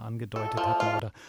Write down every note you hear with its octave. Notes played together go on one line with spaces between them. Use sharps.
A4
F3
F4